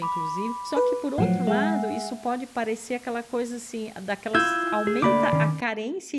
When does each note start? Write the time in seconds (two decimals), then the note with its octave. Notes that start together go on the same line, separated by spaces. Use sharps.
0.02 B5 D6
0.77 B4
1.18 A2 F3 F#3 F#5
1.47 G#3 E5 F#5 G#5
4.35 E4 F4 E6 G6 G#6
4.87 G#4
5.02 D3 A3 A#3 D5 B5 D6
5.33 D#3 C#4